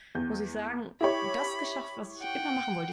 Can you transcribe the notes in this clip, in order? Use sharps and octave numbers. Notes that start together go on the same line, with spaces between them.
E2 G6
E4 G4 C#5 B5
F#5 G5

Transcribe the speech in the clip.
muss ich sagen, das geschafft, was ich immer machen wollte.